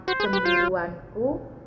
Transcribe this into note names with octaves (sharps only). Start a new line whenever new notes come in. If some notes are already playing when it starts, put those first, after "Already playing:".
F#4 C5
G#4
B4
G4
F4 C5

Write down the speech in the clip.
cemburuanku